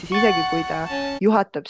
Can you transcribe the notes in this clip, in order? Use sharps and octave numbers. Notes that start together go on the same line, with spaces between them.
F#5 C#6 A6
C#4 A5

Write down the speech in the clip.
siis isegi kui ta juhatab